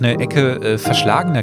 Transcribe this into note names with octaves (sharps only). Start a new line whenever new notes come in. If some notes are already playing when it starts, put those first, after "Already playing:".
Already playing: G#2 G3 A#3
G#2 D#3 G3 A#3
G#2 D#3 G#3 F5